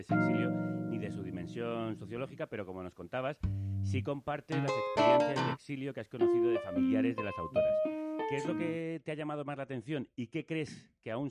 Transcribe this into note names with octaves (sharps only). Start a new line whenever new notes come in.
A#2 E3 F#3 D#4 F5
G2
C#3
G#4 C5
A3 D4 E4
A#3
C3 E3 A3
F4
D5
C4
C5
D#5
D#4
A4
D#4